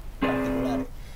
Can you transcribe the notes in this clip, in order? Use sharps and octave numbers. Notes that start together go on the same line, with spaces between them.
C4 G#4 B4 D5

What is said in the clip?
particulares,